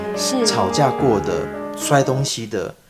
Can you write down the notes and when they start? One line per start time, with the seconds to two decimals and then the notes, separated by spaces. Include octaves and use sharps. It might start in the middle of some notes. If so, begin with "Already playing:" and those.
Already playing: F#2 G#3
0.14 D4
0.42 A#3
0.70 G#4
0.98 D2
1.25 G#3
1.54 D4
1.81 D#4
2.09 G#3